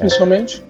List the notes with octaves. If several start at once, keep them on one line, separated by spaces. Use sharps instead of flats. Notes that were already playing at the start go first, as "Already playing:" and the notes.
C5